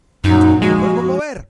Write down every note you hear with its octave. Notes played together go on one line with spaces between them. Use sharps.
F#2 A#2 F#3 D#4
F3 G#3 F#4